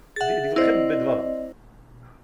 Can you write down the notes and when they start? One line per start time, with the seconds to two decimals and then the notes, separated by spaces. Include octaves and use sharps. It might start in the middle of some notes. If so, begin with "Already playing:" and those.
0.16 G#4 E5 F#5 A6
0.56 C4 E4 C5 D5 D#5